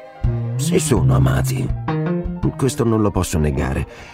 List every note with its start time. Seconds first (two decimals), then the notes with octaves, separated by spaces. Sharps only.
0.24 A#2
0.65 F3
0.75 D#3
0.86 D3
0.97 C3
1.69 A#2
1.88 D#3
2.06 F3
2.25 F3
2.43 D#3
2.61 D3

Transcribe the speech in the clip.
si sono amati. Questo non lo posso negare.